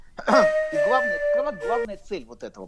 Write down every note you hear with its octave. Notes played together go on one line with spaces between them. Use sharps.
D#5
D5
A#4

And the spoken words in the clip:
И главное, какова главная цель вот этого?